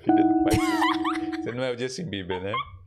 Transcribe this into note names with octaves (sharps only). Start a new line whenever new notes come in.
D#4 E4 F#5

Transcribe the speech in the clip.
Filha do pai do Justin Bieber. Você não é o Justin Bieber, né?